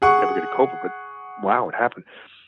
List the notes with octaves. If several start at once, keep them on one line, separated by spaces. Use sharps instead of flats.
G#4 F#5 C#6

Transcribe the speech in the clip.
ever get a Cobra, but wow, it happened.